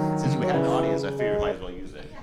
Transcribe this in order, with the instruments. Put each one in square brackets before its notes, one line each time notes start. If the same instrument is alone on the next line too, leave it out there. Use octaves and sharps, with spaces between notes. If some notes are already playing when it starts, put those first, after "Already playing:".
Already playing: [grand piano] D#3 F#3
[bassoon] F#3
[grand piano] C#3 [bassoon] E3
[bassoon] G#3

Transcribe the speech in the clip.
since we had an audience, I figured we might as well use it.